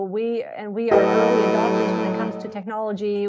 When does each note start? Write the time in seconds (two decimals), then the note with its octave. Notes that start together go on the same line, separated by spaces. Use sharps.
0.91 A2 F#3 G4 A4 B4 D#5 F#5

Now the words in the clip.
We and we are early adopters when it comes to technology.